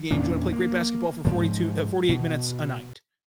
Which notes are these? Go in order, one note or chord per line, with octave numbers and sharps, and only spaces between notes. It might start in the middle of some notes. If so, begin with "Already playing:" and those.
E2 A#2 C#4 D4
A#3
G#2 F3
B2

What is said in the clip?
games, you want to play great basketball for 42, uh, 48 minutes a night.